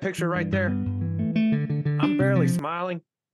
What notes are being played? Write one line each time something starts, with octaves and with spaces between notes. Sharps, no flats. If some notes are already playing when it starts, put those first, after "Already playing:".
E3
G2
G2
B3
G2
E3
A3
A3
D3
D3
D3
D4
C3
F3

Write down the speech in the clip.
picture right there? I'm barely smiling